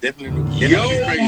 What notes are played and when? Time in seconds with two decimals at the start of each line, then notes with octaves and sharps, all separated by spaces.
0.25 E2 A2 D3 D#3
0.78 C#2 G2 A#2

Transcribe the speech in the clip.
definitely. Yo, definitely